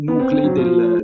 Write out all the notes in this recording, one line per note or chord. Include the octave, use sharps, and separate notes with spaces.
B3
C4
C4
F#3
F3